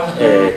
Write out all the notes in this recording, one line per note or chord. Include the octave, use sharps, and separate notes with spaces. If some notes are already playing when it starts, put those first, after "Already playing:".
Already playing: F3 A#3
D4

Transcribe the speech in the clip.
é,